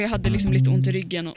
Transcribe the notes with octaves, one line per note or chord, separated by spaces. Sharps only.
A#2
A2
G3
C3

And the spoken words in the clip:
jag hade liksom lite ont i ryggen. Och,